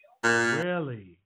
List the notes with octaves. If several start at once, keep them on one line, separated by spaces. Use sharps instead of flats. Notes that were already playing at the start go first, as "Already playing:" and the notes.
A#2